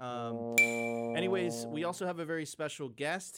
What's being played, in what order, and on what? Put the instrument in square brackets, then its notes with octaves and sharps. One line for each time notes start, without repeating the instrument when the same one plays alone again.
[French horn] A#2
[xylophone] D7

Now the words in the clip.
Um, anyways, we also have a very special guest.